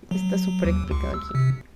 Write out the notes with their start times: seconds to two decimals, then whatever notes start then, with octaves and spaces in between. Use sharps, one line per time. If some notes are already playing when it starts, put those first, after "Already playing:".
0.11 F#3
0.65 D#2
0.91 C#2
1.14 E6
1.35 C3